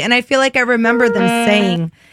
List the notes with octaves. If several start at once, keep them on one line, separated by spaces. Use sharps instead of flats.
A#4
A#3